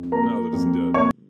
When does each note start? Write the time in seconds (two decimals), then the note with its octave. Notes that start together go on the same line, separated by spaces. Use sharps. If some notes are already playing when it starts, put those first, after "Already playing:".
Already playing: F2
0.12 A#3 A#4 A#5
0.53 F2
0.94 A#3 C#5 C#6